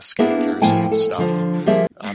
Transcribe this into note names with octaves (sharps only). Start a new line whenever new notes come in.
A#3 B3 D4 E4 G#4
A2 F3 A#3 E4 G5 G#5
A4
D3 F3 F4
F3 G3 A#3 G4 G#4 E5